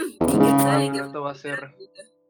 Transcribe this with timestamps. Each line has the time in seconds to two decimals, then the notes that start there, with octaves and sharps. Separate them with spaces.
0.21 E2
0.27 C#3
0.33 G#2
0.40 C#3